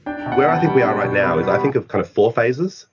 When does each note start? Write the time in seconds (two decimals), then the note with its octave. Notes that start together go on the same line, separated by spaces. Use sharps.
0.06 D4 G5
0.26 B2
0.32 F#5
0.45 B3 A5
0.59 G5
0.65 G3
0.84 D4
1.04 B2
1.23 B3
1.43 G3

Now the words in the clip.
Where I think we are right now is I think of kind of four phases